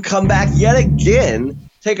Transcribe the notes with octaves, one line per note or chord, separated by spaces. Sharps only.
D1 C#2 C#3